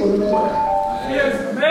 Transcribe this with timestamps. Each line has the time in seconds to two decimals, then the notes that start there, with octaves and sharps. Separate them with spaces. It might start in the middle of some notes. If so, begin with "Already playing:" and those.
0.21 D#5
0.33 A5
0.44 D5
0.55 A5
0.66 G5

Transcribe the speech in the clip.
con una para acá.